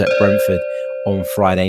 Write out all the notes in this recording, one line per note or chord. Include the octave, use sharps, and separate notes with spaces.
C5 D5